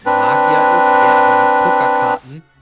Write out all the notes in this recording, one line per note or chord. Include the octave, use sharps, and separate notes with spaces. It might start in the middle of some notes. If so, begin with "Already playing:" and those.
C4 D4 B4